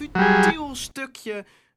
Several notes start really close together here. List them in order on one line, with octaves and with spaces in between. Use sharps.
F#3 G3 G#4